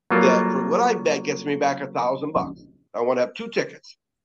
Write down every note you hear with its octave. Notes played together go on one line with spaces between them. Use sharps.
F#3 G3 A#3 F4 A4 A#4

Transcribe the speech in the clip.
that for what I bet gets me back a thousand bucks. I want to have two tickets.